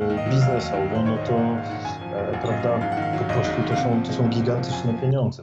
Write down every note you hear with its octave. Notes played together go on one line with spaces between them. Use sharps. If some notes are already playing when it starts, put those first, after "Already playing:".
Already playing: D#2
D#3
D#5
F#3
F1 F5
D#2
D#3
G#2 C5
D#3 C#5
A#1 D#5
F5
A#1 F#5
G#2 F5
D#3 F#5
F#2 G#5
F3
F#1
F#1 F#5
F5
F#2 D#5
F5
F3
G#2 F5
D#3 F#5
F5
F#3
G#1 D#5
G#2
D#3
F5
C3 F#5
F3
G#3
C2
C3
F3
F#2 G#5
F3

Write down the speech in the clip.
biznesowo, no to prawda, po prostu to są, to są gigantyczne pieniądze.